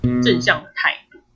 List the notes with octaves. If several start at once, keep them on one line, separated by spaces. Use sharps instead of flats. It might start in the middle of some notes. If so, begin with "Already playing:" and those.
B2